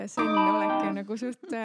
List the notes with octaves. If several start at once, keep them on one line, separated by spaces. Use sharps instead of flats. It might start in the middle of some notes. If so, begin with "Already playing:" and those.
D#4 D6
A5 B5
C#2 B2 G5
E3 D4